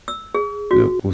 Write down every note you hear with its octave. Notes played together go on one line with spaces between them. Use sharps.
E6
G#4
F#4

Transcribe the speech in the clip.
look, we'll